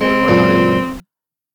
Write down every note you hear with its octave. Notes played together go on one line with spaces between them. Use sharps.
G#3 C4
C#2 F#2 A#2